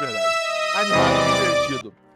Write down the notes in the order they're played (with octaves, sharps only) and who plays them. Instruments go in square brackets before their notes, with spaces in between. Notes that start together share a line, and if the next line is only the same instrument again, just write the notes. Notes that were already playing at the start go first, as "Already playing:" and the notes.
Already playing: [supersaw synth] E5 E6
D#5 D#6
[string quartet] E2 C3 E3 G#3 C4 [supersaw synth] D5 D6